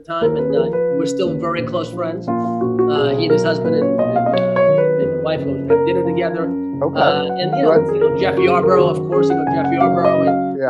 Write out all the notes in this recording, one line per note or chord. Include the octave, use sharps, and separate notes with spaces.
D#2 A#4
B4
G#4
F3 A#4
B4
C#3
D#2
A#1
F3
A#2 F4
F4
A#1 F#4
F#4
B1 G#4
F#3 A#4
A#2 B4
C#5
B1 D#5
F5
D#5
F#3 C#5
C#5
D#3
B4
F2
F#1
F#1 A#4
F3
F#2
F#1
C#5
F#3 B4
F#5
D#3
F5
F2 A#4
G#4
A#4
F#1
F#4
F#3 G#4
A#4
G#4
D#3 F#4
F#2 G#4
F#5
F#1 G#5
F#5
F#3 F5
D#5
C#3
F5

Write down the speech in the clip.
the time, and uh, we're still very close friends. Uh, he and his husband and and uh, and me and my wife go have dinner together. Okay. Uh, and you know, you know Jeff Yarborough, of course, you know Jeff Yarborough, and yeah.